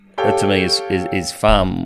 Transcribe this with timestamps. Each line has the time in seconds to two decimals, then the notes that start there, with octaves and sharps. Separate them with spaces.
0.18 G4 A4 C#5 F5 G5